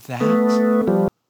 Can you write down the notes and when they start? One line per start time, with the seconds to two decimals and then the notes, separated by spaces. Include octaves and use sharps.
0.21 A3 B3
0.87 F3 G3